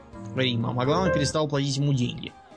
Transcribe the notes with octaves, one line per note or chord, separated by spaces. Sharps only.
A2 G3 E4
E2 C3 E3 G3 D4 A4
C5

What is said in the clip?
Римом. А главное, перестал платить ему деньги,